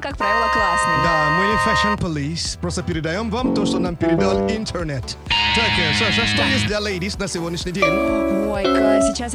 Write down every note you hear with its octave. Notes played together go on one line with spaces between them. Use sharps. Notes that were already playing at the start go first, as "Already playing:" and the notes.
C5 D#5 A#5
F#1
E3
G2
G#2 A#5
C#4 E4 F#4 C#5 D5
C#4 F#4 C5 E5